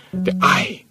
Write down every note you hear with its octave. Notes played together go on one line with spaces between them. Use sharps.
F#3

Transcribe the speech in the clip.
的爱